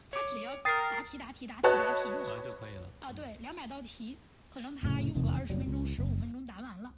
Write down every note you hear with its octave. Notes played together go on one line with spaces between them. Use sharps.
C#5 D6
A#4 G5 D#6 A6 C7
F#4 B4 C#5 D#5 A5 F#6
F1 A2 C#3
F1 E2 C3 D#3
F#1 F#3 G3
C#2
F#1